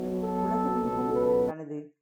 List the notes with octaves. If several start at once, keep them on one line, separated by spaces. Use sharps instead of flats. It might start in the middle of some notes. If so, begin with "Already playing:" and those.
Already playing: B1 B2 F#3
A4
C#2 B2 F#3
B4